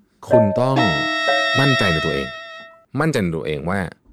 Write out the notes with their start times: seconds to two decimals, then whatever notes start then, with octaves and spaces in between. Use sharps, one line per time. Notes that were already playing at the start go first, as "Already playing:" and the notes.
0.31 C#5 D#5 A5
0.76 D#4 E5 F5 A#5 A#6
1.28 C#5 F5